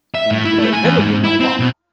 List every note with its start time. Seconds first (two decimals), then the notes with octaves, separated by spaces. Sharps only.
0.15 E5
0.31 A2
0.45 E4
0.59 A3
0.73 G#5
0.84 E2
0.99 G#2
1.24 E4
1.40 C4
1.60 B2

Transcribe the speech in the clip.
嗯我们每天都可以脑爆啊，